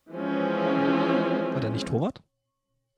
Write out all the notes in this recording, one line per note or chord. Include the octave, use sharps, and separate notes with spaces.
E3 F3 G#3 C4 C#4